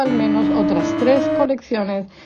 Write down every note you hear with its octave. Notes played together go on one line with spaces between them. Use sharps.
G2 D3 D4
D#4
A2 D4
D#4
D#4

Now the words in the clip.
al menos otras tres colecciones